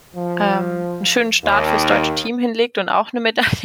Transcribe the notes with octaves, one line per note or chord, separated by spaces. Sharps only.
F3
D#2